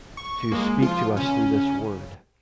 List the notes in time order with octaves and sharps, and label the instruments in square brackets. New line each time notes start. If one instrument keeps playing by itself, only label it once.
[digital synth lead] C#6
[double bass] G#3 [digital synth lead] A#3
[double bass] F3 [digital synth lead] F4
[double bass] C#3 [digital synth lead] C#4